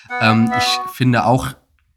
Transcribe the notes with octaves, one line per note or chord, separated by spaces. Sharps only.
B3 F#5
B3
E5
F#4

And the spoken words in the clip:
Ähm, ich finde auch,